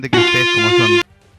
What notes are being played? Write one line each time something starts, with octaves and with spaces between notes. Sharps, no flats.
F#4
F4